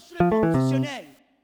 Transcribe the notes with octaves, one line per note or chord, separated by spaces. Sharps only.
F3
A3
E3
C3